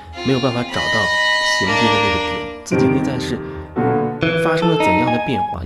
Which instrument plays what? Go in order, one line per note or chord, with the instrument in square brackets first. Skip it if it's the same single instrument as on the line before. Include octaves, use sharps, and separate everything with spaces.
[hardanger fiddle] C4 F4
D#5 B5
A#3 D4
[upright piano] F2 C3 D#3 G3 C5 D7
A#2 D3 B3 F#4 A4
[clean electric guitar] E3
A4
D#4
G#5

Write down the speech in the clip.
没有办法找到衔接的那个点，自己内在是发生了怎样的变化？